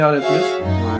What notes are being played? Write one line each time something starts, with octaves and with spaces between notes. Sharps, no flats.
F#4 G#4 C#5 E5 F5
F#2 F#3 D#4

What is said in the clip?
heure de plus. Ouais,